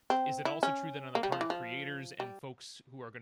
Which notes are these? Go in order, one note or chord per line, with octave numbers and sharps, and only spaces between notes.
C4
E4
C#4
A#3
G3
F3
E3
F3
G3